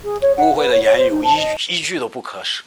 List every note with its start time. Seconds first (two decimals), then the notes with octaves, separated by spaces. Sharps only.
0.03 G#4
0.21 C#5
0.37 F#5
0.56 B4
0.72 C#5
0.85 C#5
0.97 C5
1.10 D#4
1.23 A5
1.37 D#5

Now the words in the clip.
误会的言语一一句都不可